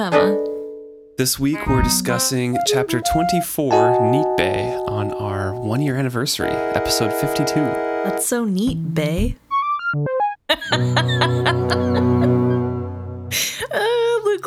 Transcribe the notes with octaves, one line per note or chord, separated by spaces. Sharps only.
D4 G#4 A4 B4 D5 D#5
G#3
A#1 D#4
F#3 B3
C4
F5
G#4
E4
F5
F#4 D#5 F#5 G#5 A5
E4 G#4 A#4 D#5 F#5
E3
D1
C#6
D6
F6
D3
C5
G#5
F#2 B2